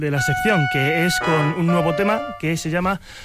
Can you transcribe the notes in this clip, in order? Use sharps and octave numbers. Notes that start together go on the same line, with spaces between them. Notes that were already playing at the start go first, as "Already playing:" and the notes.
F#5
B2 D#3 D4 G#5 B5
D5 F5